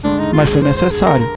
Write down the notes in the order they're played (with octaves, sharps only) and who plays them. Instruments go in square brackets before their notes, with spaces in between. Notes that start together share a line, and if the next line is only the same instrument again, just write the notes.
[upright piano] G2 D3 G#3 [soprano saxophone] D4
[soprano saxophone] D#4
F4
G#4
C5
C5
G#4
A#4
A#4